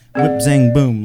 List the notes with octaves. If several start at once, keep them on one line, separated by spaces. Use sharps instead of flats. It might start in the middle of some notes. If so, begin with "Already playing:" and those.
C4 G#4 D5 F#5